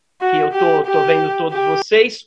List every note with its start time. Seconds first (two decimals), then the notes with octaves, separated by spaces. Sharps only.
0.21 F#4
0.53 G4
0.86 G4
1.52 G4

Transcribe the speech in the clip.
que eu tô, tô vendo todos vocês,